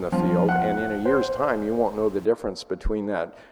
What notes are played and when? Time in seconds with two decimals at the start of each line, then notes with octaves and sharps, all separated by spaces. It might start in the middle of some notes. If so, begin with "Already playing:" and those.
0.12 F3
0.49 F#5
1.05 C5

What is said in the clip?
the field. And in a year's time, you won't know the difference between that,